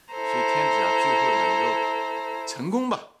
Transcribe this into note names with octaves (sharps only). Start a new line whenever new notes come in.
E4 A4 C5 A#5